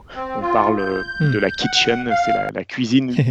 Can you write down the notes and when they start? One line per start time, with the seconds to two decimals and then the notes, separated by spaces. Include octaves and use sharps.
0.15 C4
0.41 F4
0.78 G6
1.62 F#5
2.10 F5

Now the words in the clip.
On, parle hmm. de la kitchen, c'est la, cuisine,